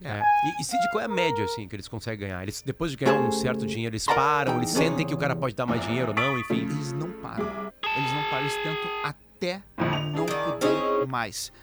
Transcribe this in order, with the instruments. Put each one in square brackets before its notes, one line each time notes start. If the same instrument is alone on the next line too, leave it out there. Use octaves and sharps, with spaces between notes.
[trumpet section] G#5
F5
A#4
[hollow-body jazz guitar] C#3 A3 G4 G#4 C5 A5
A#4 D5 F#5 A5 A#5 C6
E2 D#4 G5
E2 C3 G#4 C#5
[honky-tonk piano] A#1 E2
C#6 D#6 A6 B6 D7 F#7
C#3 F3 A3
C2 G#4 D6
[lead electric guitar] G#4 A5
[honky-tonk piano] A#1 F2 A2
F7
D4 E4 G#4
[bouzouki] D#3 D5
[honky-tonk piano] C4 D#4 E4 [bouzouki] C#4 G#4 C#5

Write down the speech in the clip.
É. E, e Cid, qual é a média, assim, que eles conseguem ganhar? Eles, depois de ganhar um certo dinheiro, eles param, eles Um- sentem que o cara pode dar mais dinheiro ou não, enfim. Eles não param. Eles não param, eles tentam até não poder mais.